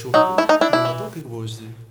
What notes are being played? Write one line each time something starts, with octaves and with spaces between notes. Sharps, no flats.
F#3 D#4
A3 E4
D#4
D4 E4
E4
E3